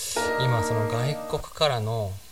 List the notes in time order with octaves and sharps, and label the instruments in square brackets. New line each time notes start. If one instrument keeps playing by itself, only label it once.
[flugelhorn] A#3 [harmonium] D4 D#4 [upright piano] A#4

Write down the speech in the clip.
今その外国からの